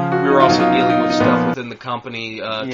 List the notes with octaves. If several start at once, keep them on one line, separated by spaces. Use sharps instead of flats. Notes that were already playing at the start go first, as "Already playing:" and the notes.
Already playing: C#3 F3 F4
F#4
D#4
F4
B2 F#3 D#4
F4
D#4
F4
D#4
F4
D#4
A#2 F3 B3